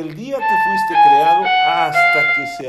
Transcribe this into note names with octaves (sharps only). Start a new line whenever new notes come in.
A5
G#5
F#5
F5